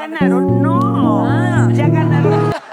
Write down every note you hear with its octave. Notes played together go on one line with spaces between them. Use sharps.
F#3 C#4
A#2
C#4
A#3
C#4
A#3 D#4
A#2
A#2
D#3 E4
D#3
G#4